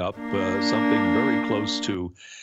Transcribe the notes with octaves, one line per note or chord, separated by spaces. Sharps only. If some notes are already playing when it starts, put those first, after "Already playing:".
A#3 D4